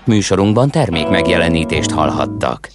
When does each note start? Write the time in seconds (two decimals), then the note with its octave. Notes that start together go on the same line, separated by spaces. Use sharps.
0.93 F#2 A#3 E4 B4 E5 F#5
1.75 G#2